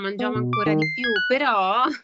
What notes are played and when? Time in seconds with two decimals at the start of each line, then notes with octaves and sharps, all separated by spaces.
0.19 B3
0.35 B2
0.53 D6
0.66 D#3
0.82 C7
1.04 G#6
1.16 F#6